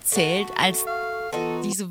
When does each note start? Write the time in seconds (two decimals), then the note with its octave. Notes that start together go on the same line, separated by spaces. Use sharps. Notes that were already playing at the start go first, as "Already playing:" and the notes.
0.12 A3 F#4
0.87 F5
1.33 E3 B3 D#4 F4 F#4 A4